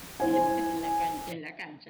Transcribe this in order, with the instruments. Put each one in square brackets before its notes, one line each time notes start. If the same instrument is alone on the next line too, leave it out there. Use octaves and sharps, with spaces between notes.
[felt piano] E4 C5 G#5